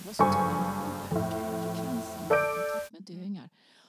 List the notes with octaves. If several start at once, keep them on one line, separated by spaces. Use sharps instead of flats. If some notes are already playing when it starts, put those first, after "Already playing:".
F#1 G2 A4 C5 G#5 C#6
F2 A2
A4 D5 D6 G6 D7